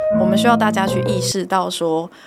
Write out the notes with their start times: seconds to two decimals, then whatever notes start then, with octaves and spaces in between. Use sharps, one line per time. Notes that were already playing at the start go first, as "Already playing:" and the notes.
Already playing: D#5
0.10 A2 E3 A3
0.87 B2 G3 C5
1.06 B4